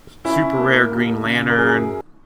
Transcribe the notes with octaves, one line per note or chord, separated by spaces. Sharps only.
C#4 E4
A#3
D#2
C#3
A#4
F#2 G#4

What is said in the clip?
super rare Green Lantern,